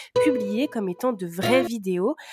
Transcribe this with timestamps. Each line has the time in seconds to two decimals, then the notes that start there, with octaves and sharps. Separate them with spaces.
0.16 B4
1.41 C#4 F4 F5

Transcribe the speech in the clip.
publiées comme étant de vraies vidéos.